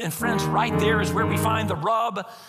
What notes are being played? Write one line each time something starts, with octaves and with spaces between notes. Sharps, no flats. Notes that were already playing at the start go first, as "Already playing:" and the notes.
D#2 D#3 G3
F2 D3 G#3
G2 D#3 G#3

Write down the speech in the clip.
And friends, right there is where we find the rub